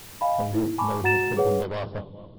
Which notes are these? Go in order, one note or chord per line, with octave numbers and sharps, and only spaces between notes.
D#5 F5 G#5 B5
D#4 E4
G#5 A5 B5 C#6 D6
F#4 F#5 A#5 A6 E7
G#4 B4 C#5 F#5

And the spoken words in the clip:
نظيف يحب النظافة